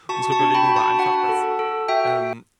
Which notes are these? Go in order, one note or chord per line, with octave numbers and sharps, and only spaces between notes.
F#4 A5 C#6
A5 C#6
D4
G5 B5
F#4
A5 C#6
F#4 F#5 A5
A4
A4
F#4 E5 G5